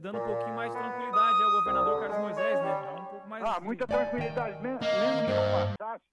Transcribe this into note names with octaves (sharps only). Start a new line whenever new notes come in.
A#2
B3
D#6
C2
D3
G#3
C#5
C#4
G3
A3 D5 G#5
D#3 G5
A#3 D#5
G2 C5